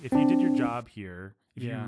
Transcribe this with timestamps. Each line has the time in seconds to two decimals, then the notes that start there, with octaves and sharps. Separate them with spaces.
0.12 C4 D4